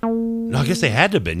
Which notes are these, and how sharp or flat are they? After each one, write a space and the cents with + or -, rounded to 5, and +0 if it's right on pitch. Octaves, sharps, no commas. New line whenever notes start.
A#3 -30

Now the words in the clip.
No, I guess they had to have been.